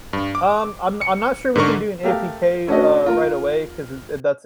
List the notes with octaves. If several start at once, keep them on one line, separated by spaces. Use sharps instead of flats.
G2
D6
C#7
G#2 D3 A#4 C#6
A3 G4 A#4 F5
A3 C#4 D4 F#4 D#5
F4 A#4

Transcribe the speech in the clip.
Um, I'm I'm not sure we can do an APK uh, right away because that's